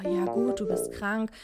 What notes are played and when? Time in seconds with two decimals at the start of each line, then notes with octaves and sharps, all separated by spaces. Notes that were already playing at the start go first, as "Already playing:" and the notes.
0.05 D4 F4
0.27 A#2
0.34 G4
0.48 G3
0.64 A4
0.70 A#1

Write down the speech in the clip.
ja gut, du bist krank,